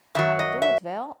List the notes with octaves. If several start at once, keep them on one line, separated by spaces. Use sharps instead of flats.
F#2 D#3 F#3 E5
D#5
E5